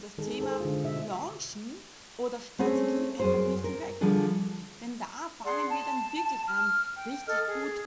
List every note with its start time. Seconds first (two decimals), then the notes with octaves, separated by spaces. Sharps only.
0.18 D#3 G#3 G#4 A4
0.40 G#4 A4 C5
0.60 D3 G#3 F4
0.84 B2 D#4 E5
2.59 A3 C4 C#4 G#4
3.20 F#2 G#4 C5
3.64 A#4
4.01 D3 F3 G3 D4 G#4 A4
5.45 G#4 D5 F#5 C6
5.69 A5
6.46 F6
6.95 G5
7.27 A4 D#5 F6
7.48 G#4